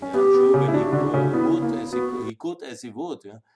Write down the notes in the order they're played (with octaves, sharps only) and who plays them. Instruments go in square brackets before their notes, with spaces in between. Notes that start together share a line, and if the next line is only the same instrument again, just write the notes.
[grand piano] C#4
[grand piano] B3 [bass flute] G4
[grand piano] B3
C#3 C#4
E4
[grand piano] D3 D4 [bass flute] F#4
[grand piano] D3 D4
C#3 C#4
[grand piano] B3 [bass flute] E4
[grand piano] A#3
[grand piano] B3 [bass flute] F#4